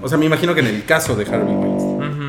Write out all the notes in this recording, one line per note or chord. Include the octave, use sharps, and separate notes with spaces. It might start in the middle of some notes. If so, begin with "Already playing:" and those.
G1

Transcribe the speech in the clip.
O sea, me imagino que en el caso de Harvey Weinstein.